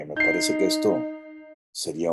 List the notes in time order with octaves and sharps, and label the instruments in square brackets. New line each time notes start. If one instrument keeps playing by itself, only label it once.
[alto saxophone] D#4 [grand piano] G6 C7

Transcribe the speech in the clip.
Eh, Me parece que esto sería